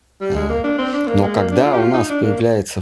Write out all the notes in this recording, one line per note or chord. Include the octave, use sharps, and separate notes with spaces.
G3
G#3
A#3
D4
C4
D4
A#3
G#3
A#3
D4
F4
G4
F4
D#4
D4
A#3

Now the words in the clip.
А, но когда у нас появляется